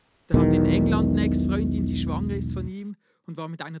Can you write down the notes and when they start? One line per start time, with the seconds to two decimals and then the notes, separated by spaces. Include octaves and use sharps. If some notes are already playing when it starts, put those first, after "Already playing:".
0.34 E1 B1 E2 D#3